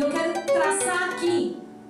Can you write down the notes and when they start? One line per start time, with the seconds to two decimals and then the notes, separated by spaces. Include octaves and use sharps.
0.01 D4
0.16 D5
0.35 G5
0.48 C#5
0.64 G3
0.80 B3
0.94 A3
1.11 B4
1.26 A#2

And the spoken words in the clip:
eu quero traçar aqui